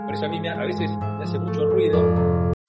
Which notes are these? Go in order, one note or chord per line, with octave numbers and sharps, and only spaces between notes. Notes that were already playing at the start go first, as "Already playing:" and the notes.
Already playing: G#3 F5
G#2
E3
G#3
G#2
G#2 E5
F3
A3
G#2
F2 D5
C3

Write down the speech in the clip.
Por eso a mí a veces me hace mucho ruido